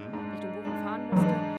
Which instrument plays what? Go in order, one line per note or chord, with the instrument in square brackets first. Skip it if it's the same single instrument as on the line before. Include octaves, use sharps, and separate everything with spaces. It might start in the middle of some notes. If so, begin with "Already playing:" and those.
Already playing: [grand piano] G#2 G#3 D4
G#2 G#3 D4
G#2 G#3 D4
[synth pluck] F#3
[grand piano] G#2 G#3 D4 [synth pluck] E3